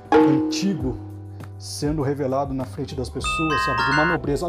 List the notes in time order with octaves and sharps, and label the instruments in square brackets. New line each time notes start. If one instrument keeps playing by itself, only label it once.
[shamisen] F3 A#4 G#5 [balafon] D#4
[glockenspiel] D#6 E7
C6 G6 G#6 A#6
A#5 C#6 F6 G#6 A6
F#6 C7 F7